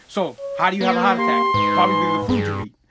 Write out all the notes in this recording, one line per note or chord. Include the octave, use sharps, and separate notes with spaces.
C#5
A#3 B4
G4 C6
G#2 B4
G2 G#4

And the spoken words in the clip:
So, how do you have a heart attack? Probably the food you eat.